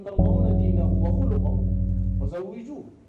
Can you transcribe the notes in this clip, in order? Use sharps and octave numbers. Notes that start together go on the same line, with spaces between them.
G#1 F#2 E3 F#3